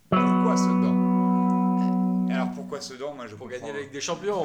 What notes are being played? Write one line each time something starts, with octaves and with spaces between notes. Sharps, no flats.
F#3 B3